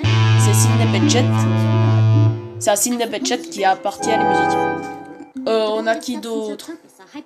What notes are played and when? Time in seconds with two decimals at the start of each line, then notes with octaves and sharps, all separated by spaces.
0.04 A2 A3
4.00 G2 C#3 E3 B3 G#4 G5